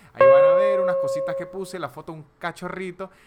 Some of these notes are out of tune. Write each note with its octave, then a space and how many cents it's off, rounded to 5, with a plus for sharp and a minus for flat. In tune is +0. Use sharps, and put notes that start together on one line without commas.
C#5 -40